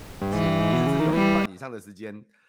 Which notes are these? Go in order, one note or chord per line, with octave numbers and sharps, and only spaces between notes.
G2
G#2 E3
G2
G#2
B2
C#3
D#3
E3 G3